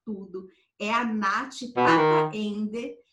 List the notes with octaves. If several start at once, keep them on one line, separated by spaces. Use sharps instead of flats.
B2
E3
D#3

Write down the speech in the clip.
tudo. É a Nath Tata Ender,